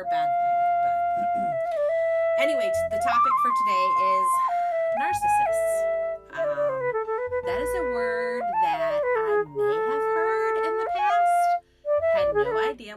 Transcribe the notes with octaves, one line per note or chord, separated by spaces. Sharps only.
F5
E5
F5
E5
D5
E5
E5
F5
D6
E6
C6
D6
C6
F5
E5
G#5
G#5
E5
E5
D5
D5
C5
B4
A4
A4
B4
B4
B4
F5
A5
G#5
F5
E5
D5
B4
A4
G#4
G#4
A4
F5
G#5
F5
D5
E5
D5
G#4
B4
A4